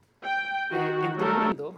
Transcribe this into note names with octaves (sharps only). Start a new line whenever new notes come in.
G5
D#3 F#4
F#3 G3 A3 A4 A#4